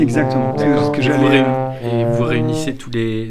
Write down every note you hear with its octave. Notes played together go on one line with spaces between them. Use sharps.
C3
D3
C3
A#2
D#3